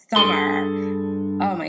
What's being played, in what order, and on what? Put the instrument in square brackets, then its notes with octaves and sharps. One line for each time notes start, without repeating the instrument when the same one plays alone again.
[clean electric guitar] G2 D4 G#4 A4 C6